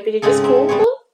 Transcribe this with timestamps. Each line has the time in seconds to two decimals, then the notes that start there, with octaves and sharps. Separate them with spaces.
0.22 G#2 C#3 G#3 C4 G#4 A4
0.44 C4 E5
0.69 G3 B3 C4 G#4 C#5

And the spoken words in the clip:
pedir desculpa.